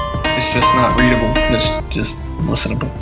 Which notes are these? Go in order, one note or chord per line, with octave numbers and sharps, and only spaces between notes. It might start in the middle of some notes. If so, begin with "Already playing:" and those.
Already playing: D5 C6
D#4
D#4 C6
D#4
D#4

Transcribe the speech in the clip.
it's just not readable. It's just listenable.